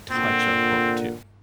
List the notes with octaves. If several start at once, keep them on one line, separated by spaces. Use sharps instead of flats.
A#2 D3 C4 F#5